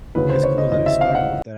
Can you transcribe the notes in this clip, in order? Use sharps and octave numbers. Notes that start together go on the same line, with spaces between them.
D2 C#3 E3 B4
C5
C#5
D#5
D2 C#3 E3 D#5
E5
F5
F#5